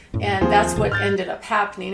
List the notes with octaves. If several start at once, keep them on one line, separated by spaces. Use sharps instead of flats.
F#2 A2
D#2 F3 A#3 C4 G#4 C5
D#1 D2 C3
G#2 F6 G6 A6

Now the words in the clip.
And that's what ended up happening.